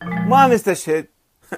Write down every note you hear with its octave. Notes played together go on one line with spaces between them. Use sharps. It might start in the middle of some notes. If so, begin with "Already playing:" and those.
F3
A#2
G#3
F3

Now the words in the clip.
ما مستشهد